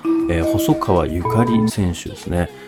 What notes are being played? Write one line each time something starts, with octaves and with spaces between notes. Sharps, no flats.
E4
D#5
A#2
A3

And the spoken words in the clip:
え細川ゆかり選手ですね、